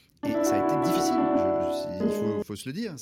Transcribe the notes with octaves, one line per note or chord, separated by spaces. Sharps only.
D4
E4
F#4
E4
D4
E4
F#4
E4
D4
D4
G#3